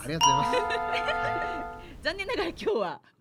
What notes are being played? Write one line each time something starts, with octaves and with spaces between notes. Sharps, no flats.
B3 A4 F5 A#5 B5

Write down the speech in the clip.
ありがとうございます。残念ながら今日は